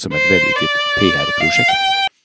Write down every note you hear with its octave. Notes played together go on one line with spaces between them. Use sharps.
C5
D5
F5
G5